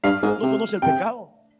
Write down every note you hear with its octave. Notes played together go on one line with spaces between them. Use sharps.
G2 F5
G#2
C3
C3 G5